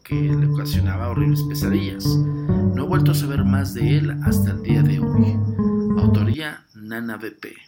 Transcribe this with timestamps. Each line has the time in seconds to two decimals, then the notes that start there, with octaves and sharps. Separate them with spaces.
0.12 D3
0.29 D3
0.73 F#2
1.17 D3
1.62 G2
2.05 D3
2.49 G2 F#3
2.93 D3
3.38 G2
3.81 D3
4.26 G2 A3
4.69 D3 A#3
5.02 A#3
5.14 G#2 A3
5.59 G#3
5.90 G#3
6.02 G#2 A3